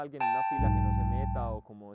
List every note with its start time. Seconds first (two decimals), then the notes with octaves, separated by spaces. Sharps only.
0.20 G5 A5
0.59 B1 G#2